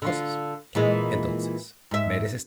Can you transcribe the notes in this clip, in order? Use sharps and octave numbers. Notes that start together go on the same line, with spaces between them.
D3 F4
A#2 E3 G#3
G#2 E5